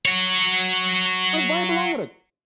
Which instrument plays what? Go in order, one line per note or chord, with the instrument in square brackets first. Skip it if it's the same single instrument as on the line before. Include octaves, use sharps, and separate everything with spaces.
[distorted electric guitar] F#4 C#5